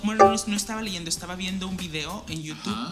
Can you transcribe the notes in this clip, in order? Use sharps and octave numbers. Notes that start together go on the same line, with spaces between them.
G4 D5